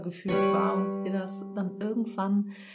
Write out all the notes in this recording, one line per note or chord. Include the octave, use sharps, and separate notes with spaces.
G3 B4 C#5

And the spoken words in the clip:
gefühlt war und ihr das dann irgendwann